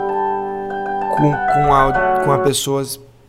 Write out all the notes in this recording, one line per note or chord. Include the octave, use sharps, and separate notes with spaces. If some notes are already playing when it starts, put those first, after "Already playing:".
Already playing: D3 G3 B3 G5
A5
G5
G5
A5
G5
F#5
E5
D5
F#5
C#3 F#3 A3 F#5